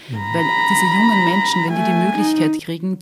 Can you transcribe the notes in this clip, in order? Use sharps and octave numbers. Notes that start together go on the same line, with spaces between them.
A#5 B5
A3 G#5
D#4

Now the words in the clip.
Mhm. Weil diese jungen Menschen, wenn die die Möglichkeit kriegen